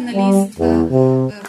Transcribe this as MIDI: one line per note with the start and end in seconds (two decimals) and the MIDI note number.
0.15 0.41 55
0.59 0.82 40
0.91 1.26 48